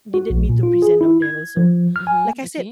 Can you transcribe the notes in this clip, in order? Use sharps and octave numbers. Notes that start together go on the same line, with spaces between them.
F#4
A#1
A#2
F4
G#4
E4
G#6
F3
F6
G#5